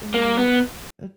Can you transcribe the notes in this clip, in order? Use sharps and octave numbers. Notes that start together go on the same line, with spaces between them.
A#3
B3